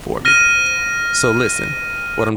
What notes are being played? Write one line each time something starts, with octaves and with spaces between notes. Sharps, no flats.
F6 A#6 D#7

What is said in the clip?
for me. So listen, what I'm